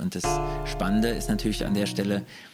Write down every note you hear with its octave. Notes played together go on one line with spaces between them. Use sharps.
D#1 D3 F4 G#4 E5
B2 F#3 D#4